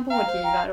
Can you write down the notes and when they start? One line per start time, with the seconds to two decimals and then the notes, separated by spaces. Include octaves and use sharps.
0.10 F5 G5 A#5
0.26 C5
0.43 G5 A#5